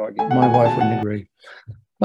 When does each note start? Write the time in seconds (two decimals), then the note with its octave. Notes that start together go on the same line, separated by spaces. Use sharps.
0.19 A3 G#5
0.31 F#5
0.42 B2 G#5
0.54 G#5
0.65 B2 A5
0.81 F#5